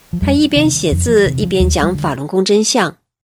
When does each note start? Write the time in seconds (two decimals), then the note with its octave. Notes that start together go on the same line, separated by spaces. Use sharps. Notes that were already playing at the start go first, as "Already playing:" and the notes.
0.13 F3
0.22 F2 G3
0.56 C3 D#3
0.91 F2 D#3
1.08 F3
1.26 C3 D#3
1.43 F3
1.60 D#2 G3
1.83 G3
1.95 D3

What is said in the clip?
他一边写字一边讲法轮功真相，